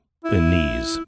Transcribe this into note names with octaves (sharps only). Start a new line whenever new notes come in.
E4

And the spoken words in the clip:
knees,